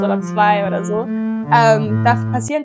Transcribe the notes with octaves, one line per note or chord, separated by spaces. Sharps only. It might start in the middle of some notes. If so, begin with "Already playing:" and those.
Already playing: G3
F3
A3
D3
A2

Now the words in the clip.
oder 2 oder so, ähm, da passieren